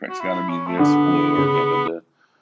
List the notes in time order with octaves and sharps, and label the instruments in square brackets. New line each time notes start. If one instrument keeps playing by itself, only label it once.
[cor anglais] F#4
E4
C#4
A3
[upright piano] D3 [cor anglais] B3
[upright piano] C#3